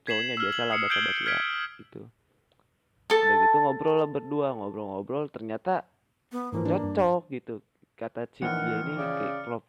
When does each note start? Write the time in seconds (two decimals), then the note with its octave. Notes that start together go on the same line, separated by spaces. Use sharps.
0.07 G#6 B6 C7 E7 F#7
0.37 E6 F6
0.52 F#7
0.71 D#6 C7 C#7
0.90 G6 G#6 C7 D7 F#7 G7
1.26 F6 G#6 B6 D7
3.10 A4 A5
6.32 B3
6.52 G#2 E3 F3 A#3
6.65 D4
6.83 G2
8.42 A#1 D#3 E3 F#5 F6 C#7
8.98 C#3 D5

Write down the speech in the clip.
cowoknya biasalah basa-basi ya itu. Udah gitu ngobrol lah berdua ngobrol-ngobrol ternyata cocok gitu kata si Tia ini kayak klop